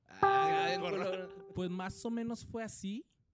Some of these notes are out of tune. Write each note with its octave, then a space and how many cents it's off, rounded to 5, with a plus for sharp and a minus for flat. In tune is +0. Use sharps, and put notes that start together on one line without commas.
G4 +0 G#5 +0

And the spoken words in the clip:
Ah, Ah, si no te en corro. color. Pues más o menos fue así,